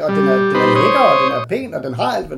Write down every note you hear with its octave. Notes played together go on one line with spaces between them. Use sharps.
G3
G3 D#4 B4 C5
C5 C#5 D#6